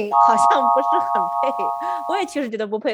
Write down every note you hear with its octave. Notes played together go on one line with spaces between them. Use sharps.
F5 G#5 A#5 C#6 D#6